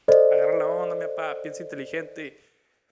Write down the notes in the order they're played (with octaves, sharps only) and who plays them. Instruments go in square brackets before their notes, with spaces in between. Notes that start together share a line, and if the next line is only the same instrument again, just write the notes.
[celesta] A4 C5 D5 D#5